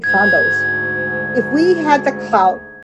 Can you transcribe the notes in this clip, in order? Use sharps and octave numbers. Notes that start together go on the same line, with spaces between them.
D2 G#2 G#6